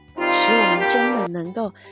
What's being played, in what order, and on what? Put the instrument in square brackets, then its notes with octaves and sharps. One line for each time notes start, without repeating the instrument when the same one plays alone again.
[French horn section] D#3 G3 C4 D#4 F4
A#2 G3 A#3 D4 G4